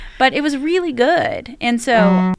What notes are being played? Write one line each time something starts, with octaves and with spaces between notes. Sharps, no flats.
F#3